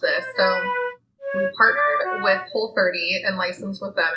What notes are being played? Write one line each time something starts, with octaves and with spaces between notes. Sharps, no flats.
C5
B4
C#5
D6
F#4